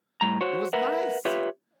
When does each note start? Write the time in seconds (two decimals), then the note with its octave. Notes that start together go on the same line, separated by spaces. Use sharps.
0.21 A2 G3 A#5
0.41 F#4 C5 C#5
0.73 A#4 B4 E5 F#5
1.25 F4 G4 B4 C#5 E5